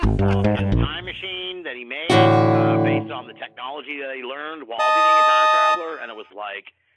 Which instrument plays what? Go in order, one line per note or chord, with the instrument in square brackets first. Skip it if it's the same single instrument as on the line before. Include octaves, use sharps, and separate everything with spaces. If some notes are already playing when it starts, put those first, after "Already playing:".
[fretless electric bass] G#1
G2
G#2
G2
A#1
[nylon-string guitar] A2 D3 E3 F4 F#4
[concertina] D#5 A5 D#6